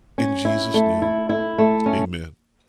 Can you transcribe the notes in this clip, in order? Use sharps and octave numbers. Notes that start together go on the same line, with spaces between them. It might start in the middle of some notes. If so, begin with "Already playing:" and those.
C#4
E4
A3
E4
E4
A3
C#4